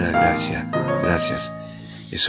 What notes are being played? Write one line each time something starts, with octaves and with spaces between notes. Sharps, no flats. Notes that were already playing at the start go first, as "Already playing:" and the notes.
D#2 D#3 F5
C#2 C#3 F3 D#5
C#5
D#5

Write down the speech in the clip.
dar gracias, gracias es